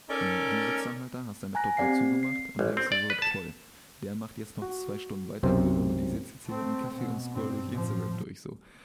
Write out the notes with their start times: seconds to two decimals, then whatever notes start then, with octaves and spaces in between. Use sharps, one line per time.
0.09 C#4 D#4 A4 A#4 D5
1.55 G#5 A#5 F#6 A#6
1.77 C4 G4 D5 F5 C7
2.23 C7
2.59 A1
2.77 C4
2.92 D5
3.10 B4
3.22 A5
4.62 F#4
5.43 B1 F#2 C3 C4 F4 C5
6.46 A3 C4
6.96 B2
7.32 G2 C4
7.70 A2 F3